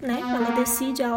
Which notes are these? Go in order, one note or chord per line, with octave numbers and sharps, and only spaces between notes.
B3
A#3